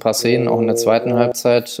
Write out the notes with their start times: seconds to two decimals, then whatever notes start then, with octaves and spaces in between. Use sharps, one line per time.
0.21 A#2
0.98 B2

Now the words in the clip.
paar Szenen auch in der zweiten Halbzeit.